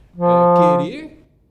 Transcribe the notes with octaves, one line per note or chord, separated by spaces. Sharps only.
F3